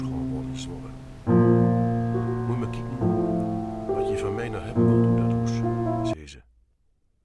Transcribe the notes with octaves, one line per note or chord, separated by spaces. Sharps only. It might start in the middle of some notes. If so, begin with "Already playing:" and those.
Already playing: C3
A#2 F3
F#4
A2 F3
G4
A#2 F3
F4
E4